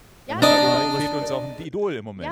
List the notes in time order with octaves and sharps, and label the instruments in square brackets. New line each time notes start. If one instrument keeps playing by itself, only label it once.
[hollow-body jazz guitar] D4 [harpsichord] D5 D#5 A#5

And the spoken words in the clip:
Ja, Dann haben Ja, wir den vielleicht Boris- fehlt uns auch ein Idol im Moment.